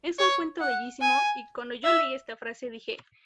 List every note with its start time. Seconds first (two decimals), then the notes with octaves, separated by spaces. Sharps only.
0.19 C#5
0.60 F#5
1.01 G#5
1.84 E5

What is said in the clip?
Es un cuento bellísimo y cuando yo leí esta frase dije,